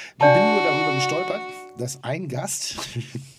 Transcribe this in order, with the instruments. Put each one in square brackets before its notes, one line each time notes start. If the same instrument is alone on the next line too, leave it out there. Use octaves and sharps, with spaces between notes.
[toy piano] D4 D5 A5 [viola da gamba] F#4